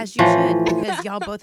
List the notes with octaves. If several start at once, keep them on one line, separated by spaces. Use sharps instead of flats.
A2 E3 F3